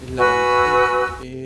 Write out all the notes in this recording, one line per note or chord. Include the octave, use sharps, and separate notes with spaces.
F#4 B4 G#5 E6